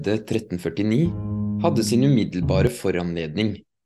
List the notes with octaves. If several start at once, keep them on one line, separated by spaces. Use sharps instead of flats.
G#2
E2 C#3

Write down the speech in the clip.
1349, hadde sin umiddelbare foranledning